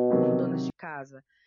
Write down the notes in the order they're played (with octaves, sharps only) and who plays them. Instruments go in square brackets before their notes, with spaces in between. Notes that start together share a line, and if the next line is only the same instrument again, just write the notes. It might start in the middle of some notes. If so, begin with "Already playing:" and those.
Already playing: [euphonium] B2
[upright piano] C3 D#3 F#3